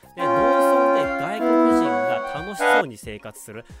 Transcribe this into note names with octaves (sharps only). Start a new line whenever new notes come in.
C#4 F4 G5
F5
B3 E4
C#5 F#5
G5
D4 B4 D#5 F5 F#5 G#5